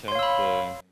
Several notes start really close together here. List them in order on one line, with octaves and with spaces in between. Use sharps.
C6 C#5 F5 E6 B5